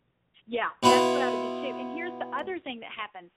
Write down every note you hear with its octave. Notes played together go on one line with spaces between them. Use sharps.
B2 B3 E4 F4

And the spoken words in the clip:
Yeah, that's what I would do too. And here's the other thing that happens.